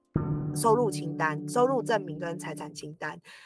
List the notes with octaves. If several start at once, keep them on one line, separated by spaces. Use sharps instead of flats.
D3 D#3 F#3